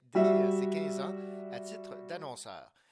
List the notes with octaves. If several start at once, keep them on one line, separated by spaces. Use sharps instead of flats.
G3 F#4 E5